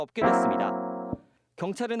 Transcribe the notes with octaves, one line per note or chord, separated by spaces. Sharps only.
F#3 A#3 C4 E4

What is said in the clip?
없게 됐습니다. 경찰은